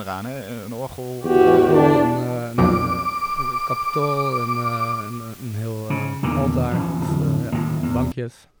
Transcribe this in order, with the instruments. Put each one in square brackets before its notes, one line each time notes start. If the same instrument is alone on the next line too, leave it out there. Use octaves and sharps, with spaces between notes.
[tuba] E2 [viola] F#4 G4
[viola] D4
[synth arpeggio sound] B1 F2 [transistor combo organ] D6
[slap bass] C#3
E2 A#2 D3 D#3
D#2 E3 F3 C#4
D1 F2
D#2 A2
E2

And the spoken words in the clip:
eraan, hè? Een orgel? Een orgel, een, een, een, kapitool, en een, een heel altaar, dus, ja, bankjes,